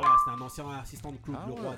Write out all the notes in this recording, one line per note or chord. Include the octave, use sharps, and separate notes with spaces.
C6 D6